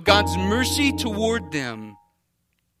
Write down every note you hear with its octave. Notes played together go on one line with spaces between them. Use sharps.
F2 D4 D#4 A#4 G#5 A#5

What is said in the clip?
God's mercy toward them.